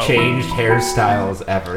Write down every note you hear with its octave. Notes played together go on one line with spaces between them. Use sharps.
G#1 E3 B5 E6 A#6
B5
F#4 G5 B5 C#7
D#2 A6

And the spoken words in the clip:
changed hairstyles ever.